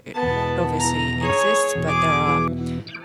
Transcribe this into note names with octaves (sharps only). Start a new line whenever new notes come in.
B3 A5
A#5
G#4 C#5
G#4 D6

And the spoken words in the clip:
It obviously exists, but there are,